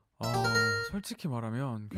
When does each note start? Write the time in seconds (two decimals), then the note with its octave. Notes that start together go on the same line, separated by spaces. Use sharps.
0.23 E5
0.34 G4
0.44 A#4
0.55 A#4